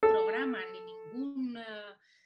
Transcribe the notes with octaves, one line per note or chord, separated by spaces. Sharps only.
A4